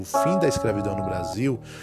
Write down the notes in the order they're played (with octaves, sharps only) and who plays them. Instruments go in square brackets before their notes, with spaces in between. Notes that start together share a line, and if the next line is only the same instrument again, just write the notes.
[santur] C#4 E5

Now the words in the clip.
O fim da escravidão no Brasil